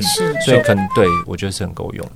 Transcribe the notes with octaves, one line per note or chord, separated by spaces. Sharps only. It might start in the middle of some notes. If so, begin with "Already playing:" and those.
G#5
A4
E5
D#5
D5
G#5
C6
D6